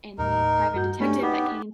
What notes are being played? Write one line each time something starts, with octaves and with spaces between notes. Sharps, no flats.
D#2 A2 D#4 A#4
G2 F#4 G6
A3 C#4 D4 G4
B3 D#4 G4